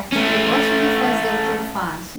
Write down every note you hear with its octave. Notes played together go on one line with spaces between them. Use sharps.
A3 C#4